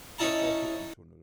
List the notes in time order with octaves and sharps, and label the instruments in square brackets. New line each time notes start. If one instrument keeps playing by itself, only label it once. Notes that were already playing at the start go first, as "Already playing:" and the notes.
[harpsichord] C#4 D#4 E4 A5 A#5